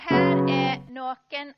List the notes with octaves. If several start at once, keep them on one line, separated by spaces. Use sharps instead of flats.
C#3 F#3 B3